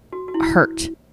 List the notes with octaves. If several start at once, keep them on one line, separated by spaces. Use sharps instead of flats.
F#4
F#4
E4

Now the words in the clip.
hurt